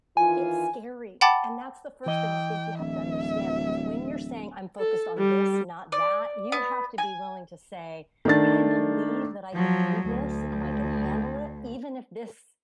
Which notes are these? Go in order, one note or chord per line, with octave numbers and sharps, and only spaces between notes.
D#3 E3 F4 G#5
F#5 G5 A5 B5 D6 A6
E3 D#5 G5
D1 E5
A4
G3
D5
B3
G#5
D#3 A3 D4 A6
F3 F#3
D2